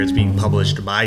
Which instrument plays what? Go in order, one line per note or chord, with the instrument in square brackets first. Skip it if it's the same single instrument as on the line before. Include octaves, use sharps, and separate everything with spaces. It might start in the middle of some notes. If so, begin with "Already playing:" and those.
Already playing: [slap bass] C#4
G2
D3